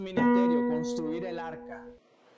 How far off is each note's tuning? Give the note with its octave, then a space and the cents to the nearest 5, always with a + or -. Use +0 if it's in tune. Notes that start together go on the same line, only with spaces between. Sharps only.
B3 -35